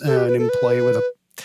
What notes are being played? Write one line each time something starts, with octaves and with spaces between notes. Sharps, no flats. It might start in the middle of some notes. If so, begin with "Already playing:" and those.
A4
G4
B4
A4
B4